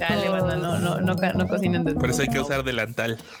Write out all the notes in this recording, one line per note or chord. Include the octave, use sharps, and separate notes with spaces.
F#2 C#3 G#3
F#3
E2 B2 E3
D#3
G#2 E3
D#3
F#3
G#2 E3
F#3
F#2 C#3 G#3
G#3
G#2 A#3
B3
C#4
E2 C#3 B3
B3
B3
C#3 A#3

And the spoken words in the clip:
Dale, banda, no, no, no, cocinen desnudos. Por eso hay que usar delantal.